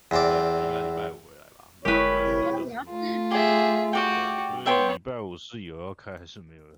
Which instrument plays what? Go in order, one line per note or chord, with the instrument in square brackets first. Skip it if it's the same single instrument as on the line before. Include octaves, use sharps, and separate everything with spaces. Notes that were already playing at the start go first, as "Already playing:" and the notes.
[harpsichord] E2 C4 D5
[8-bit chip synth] G1 A#4 [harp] G#3 E4 [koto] G4 B4 [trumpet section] C#5
[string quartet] A3 F4
[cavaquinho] G4 [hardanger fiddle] G#4 E5
[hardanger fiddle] F#4 [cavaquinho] G4 D5 G5
[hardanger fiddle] B3 C#5 [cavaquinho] E5 G5 C6